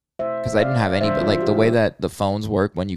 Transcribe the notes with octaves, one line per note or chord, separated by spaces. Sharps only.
B2 A3 E4 C5 E5
D5 F5
C3 E3 G3 D4 C5 E5
F4
F4
G4